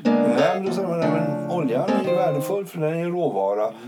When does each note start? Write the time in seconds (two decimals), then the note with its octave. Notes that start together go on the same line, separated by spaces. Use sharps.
0.05 D3 G#3 A#3 B3 D4
0.38 A4 C#5 D#5 F5 F#5
0.66 D#2 A2
1.02 C#3 F3 A3 D4
1.88 G#3 A#3 C4 A4 C5
2.04 D#3 C5